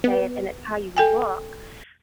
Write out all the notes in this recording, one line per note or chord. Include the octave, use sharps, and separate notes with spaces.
B3
A4 G5 G#5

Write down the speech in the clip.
say it, and it's how you look.